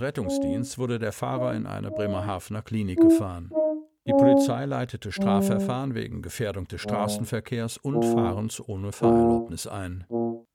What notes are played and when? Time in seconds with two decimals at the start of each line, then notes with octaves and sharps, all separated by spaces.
0.22 C#4
1.33 D#4
1.88 D#4
2.97 E4
3.52 D#4
4.08 C#4
5.17 G3
6.82 G#2
7.92 A#2
9.02 A#2
10.11 A#2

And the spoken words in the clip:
Rettungsdienst wurde der Fahrer in eine Bremerhavener Klinik gefahren. Die Polizei leitete Strafverfahren wegen Gefährdung des Straßenverkehrs und Fahrens ohne Fahrerlaubnis ein.